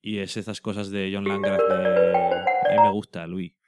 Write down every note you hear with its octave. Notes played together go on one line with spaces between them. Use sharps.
G4
D5
A#4
C#5
D5
B4
G5
C5
F#5
D5
A#5